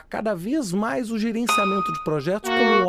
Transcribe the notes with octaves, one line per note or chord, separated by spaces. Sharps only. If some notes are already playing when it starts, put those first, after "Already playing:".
D#6
A#3 F#4